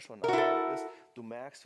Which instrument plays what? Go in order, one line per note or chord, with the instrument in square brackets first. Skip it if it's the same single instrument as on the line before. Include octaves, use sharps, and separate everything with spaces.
[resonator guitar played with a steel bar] A#4
F#4
E4
A4